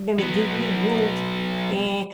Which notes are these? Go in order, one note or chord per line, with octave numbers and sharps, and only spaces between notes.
F#3 B3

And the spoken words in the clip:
במדיניות אה,